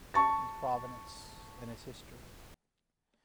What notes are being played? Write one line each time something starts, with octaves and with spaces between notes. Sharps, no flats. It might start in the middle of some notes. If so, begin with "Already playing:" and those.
A5 C#6 A6